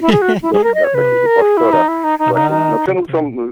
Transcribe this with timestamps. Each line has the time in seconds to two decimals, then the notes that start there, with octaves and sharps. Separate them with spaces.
0.01 E4
0.12 G#4
0.22 F#4
0.42 E4
0.53 G#4
0.64 A#4
0.74 D#5
0.84 C#5
0.94 B4
1.26 A#4
1.41 G#4
1.57 E4
1.73 D#4
1.88 E4
2.04 D#4
2.19 D#4
2.35 D#4
2.51 D#4